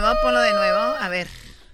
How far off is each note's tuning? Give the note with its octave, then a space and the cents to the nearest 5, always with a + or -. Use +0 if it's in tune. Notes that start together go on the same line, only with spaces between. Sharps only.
D#5 -10